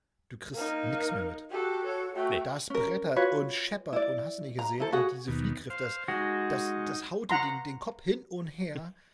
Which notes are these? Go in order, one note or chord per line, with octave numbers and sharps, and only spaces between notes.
A#3 D#4 A#4
F#4 G4 A4
A4 C#5
A3 F#4 G5
C#4 A#4
F4 F#4 B4 C#5
E4 D5
A#5
E4 A4 C5
F#4 G#4 F#5
D#2 B2
C5 F5
G#3 D#4 F#4
F#5 A#5 C6